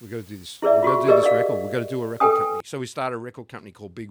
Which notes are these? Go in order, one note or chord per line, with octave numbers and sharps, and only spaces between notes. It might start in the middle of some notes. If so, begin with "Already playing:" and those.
E4 G#4 B4 D5 E5
F4 F#4 G#4 C#6
G4 G#4 A#4 B4 D5 D#5
D5 F5
A4 B4 G5 G#5 D#6